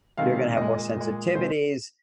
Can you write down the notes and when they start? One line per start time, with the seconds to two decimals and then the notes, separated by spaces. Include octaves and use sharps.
0.17 C3 D#3 G#3 F5
0.57 A#2 G#3 D#5
0.96 A#2 G#3
1.35 C3 D#3 G#3 C5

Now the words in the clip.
you're going to have more sensitivities